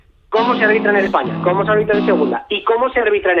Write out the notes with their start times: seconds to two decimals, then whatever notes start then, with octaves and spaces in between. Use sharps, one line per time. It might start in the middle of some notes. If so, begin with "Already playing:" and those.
0.36 F#3 G#3 C4 A#4 F#5
1.24 G#2 E3
1.93 F#3 B3 D#4 F#4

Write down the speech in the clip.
cómo se arbitra en España, cómo se arbitra en Segunda y cómo se arbitra en